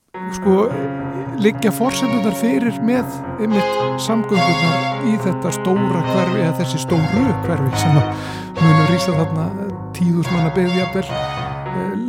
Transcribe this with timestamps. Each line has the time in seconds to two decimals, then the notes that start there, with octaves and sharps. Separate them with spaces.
0.14 F#3
0.42 F2
0.71 C#3
0.99 F1
1.27 C#3
1.55 C#3
1.83 F#3 A#4 C#5
2.11 C#3
2.39 F#3
2.67 C#3
2.95 F1
3.24 F2
3.51 G#3 G#4 C5
3.79 C3
4.07 G#3
4.35 C3 C#5 F5
4.63 C3
4.92 G#3
5.20 C3
5.48 G#3
5.76 C3
6.04 C3 C5 D#5
6.32 C3
6.60 C3
6.88 G#1 C#5 F5
7.16 G#1
7.44 G#1
7.72 G#2 D#5 F#5
8.00 G#1
8.28 F#3
8.57 G#1 C#5 F5
8.85 F#3
9.12 G#1
9.41 F#3
9.69 G#1
9.97 F#3
10.24 C#2 C#5 F5
10.53 F#3
10.67 C#5 F5
10.81 C#2
11.09 C#2 D#5 F#5
11.37 C#2
11.66 F#3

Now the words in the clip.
sko liggja fórsendunar fyrir með einmitt samgöngunar í þetta stóra hverfi eða þessi stóru hverfi sem munur rýsa þarna tíðusmanna beigðjabel Eh,